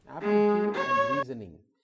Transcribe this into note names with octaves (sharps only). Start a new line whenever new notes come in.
G#3
C#5